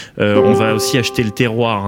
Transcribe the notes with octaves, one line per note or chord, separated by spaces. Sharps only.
C4 G4 C5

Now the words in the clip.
Euh, on va aussi acheter le terroir.